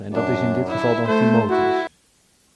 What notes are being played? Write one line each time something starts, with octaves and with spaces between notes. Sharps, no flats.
F#2 D4
E4
A3 C5
E4 F#4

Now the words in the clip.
En dat is in dit geval dan Timotheus.